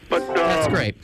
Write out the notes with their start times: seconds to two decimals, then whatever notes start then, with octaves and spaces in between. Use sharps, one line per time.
0.13 C4 G4
0.28 G4 A4 C5 E5 F#5 G5
0.49 D6 A#6 F7
0.62 B1 E2 B2 B3 F#4 C#7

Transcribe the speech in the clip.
But uh, That's great.